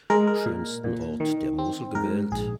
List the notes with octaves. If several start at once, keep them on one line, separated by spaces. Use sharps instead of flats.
G#3 A#4
A#4
A#2
A#2
D#3
C4
G#2 A#4
A#1 G#4